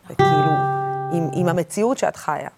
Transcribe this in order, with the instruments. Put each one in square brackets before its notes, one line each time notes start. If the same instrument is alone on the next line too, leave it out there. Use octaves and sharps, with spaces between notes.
[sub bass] C#3 [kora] G4